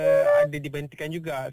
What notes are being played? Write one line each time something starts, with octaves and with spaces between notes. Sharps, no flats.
C#5
D5